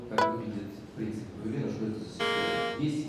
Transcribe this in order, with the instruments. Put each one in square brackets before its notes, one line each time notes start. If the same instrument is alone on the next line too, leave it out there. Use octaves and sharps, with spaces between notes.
[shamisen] E4 B4
[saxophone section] G#3 A#3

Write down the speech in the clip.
как выглядит принцип павильона, что это за система. Есть